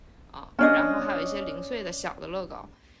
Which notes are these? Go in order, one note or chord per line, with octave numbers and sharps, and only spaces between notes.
C#4 D4 D#5